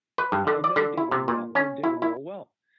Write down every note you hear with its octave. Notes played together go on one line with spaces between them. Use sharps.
B4
G2
D3
D5
D3
E4
C3
A#2
C#4
E4
E4